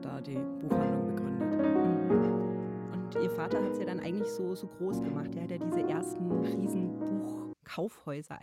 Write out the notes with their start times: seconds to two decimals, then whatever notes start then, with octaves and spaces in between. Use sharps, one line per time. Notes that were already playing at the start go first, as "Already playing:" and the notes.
Already playing: F3 A#3 C#4
0.36 C#4
0.70 G#2 F3 B3 F4 A#4
1.40 D#4
1.51 D#4
1.59 C#4
1.64 D#4
1.75 F#4
2.10 A#2 F#3 A#3 G#4
3.15 A#4
3.50 G#3 B3 D#4 A#4 B4
4.20 A#4
4.90 A#2 F#3 C#4 F4
5.61 D#4
5.72 F4
5.83 F#4
5.95 F4
6.30 A#2 G#3 C#4 F#4 B4
6.66 D#4
7.01 D#4